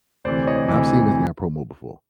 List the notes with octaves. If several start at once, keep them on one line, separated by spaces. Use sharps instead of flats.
D2 C3 E3 C5 D5
C#5 D#5
D2 C3 E3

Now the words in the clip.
And I've seen this guy promo before.